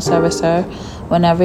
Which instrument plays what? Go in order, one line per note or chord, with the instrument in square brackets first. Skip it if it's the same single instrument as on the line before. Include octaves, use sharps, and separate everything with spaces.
[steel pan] D3 G4 G#4 A#4